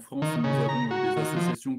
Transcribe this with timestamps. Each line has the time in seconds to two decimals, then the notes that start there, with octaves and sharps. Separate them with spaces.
0.22 D#3
0.44 C#3
0.69 A#5
0.91 F#4
1.17 D#3
1.36 F3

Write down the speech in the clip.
France, nous avons euh, des associations